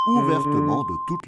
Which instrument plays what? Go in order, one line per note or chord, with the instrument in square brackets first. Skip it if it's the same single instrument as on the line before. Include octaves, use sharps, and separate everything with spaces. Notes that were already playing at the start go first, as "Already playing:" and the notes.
Already playing: [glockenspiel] C6
[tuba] C#3
D3